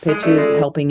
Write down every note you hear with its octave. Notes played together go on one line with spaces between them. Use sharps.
G#3
A3 C#4 F4 A4 D5
G#3